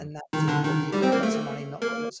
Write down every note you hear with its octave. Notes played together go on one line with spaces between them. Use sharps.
D#3 D#4
D3 D4
D#3 D#4
G3 G4
C4 C5
A#3 A#4
A3 A4
A#3 A#4